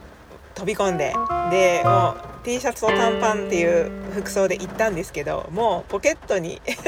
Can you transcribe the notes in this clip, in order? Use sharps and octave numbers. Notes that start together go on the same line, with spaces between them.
F#4
A#3 C#6
C#2 F4 E6
A#2 F4 C#5 D#6
G3 G4 A4 D5 C6